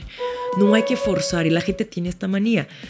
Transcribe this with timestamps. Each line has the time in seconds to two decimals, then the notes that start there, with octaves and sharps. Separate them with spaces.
0.19 B4
0.66 C#5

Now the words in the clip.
Claro. No hay que forzar y la gente tiene esta manía.